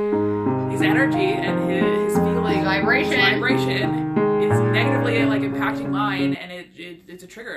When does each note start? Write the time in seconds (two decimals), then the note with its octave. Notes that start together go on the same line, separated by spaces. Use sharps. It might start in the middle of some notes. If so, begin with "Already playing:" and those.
Already playing: G#3
0.12 G#2
0.46 C3
0.80 D#3
1.14 F4
1.48 F3
1.81 G#3
2.15 F2
2.49 D#3
2.82 G#3
3.16 C3
3.50 C3
3.83 D#3
4.16 G#3
4.50 A#2
4.84 C#4
5.18 C#3
5.52 C#3
5.85 C#3
6.19 C#3